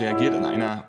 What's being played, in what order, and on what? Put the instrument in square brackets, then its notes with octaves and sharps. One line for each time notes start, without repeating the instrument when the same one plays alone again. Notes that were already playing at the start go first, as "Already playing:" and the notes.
Already playing: [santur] C#4 F#4
[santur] G#3 [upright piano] E4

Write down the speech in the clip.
reagiert an einer